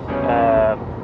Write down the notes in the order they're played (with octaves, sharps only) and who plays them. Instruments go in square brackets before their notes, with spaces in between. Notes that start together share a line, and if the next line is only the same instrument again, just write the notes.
[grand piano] E1 D2 C#3 G3 B3 [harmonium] C#4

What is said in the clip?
euh,